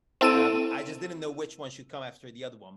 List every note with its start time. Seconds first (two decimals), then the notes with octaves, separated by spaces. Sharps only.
0.21 C4 E4 A4 E6 D7 D#7